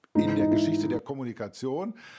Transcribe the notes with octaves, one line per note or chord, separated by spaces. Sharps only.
G#2 E3 D#4
D#4
E4